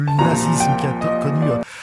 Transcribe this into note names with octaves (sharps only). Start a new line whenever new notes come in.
A5
C2 A#2 F3 A#5
G5
D#5
D5